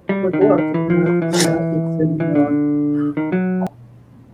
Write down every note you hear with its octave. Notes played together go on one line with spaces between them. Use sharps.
G3
D#3
D3
D#3
E3
F3
F3
E3
F3
E3
E3
D3
D#3
F#3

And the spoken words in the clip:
a quick look at that. It's in,